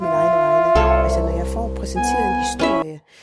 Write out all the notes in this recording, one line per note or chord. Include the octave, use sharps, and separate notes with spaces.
F4 E5
C2 A4 C#5
B3 G#5
C#4 E4 E5